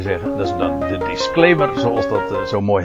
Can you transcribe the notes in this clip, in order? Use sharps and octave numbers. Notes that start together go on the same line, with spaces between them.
G#4
C#4
F4
C#4
D#5
A#4
C5
G4
G4
C#4
C#5
A#4
C5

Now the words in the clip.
zeggen. Dat is dan de disclaimer, zoals dat zo mooi